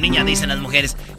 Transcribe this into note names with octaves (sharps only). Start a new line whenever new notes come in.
B2
C3
G3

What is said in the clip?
niña, dicen las mujeres.